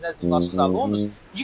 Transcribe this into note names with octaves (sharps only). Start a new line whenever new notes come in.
F2
F#2
G#2